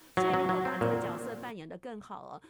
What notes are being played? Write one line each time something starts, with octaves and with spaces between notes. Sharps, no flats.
F#3
F#3
F#3
C4
A#2